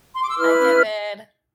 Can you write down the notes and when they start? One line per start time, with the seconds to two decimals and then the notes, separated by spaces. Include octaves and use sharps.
0.14 C6
0.22 D6
0.29 E6
0.37 E4 B4 F6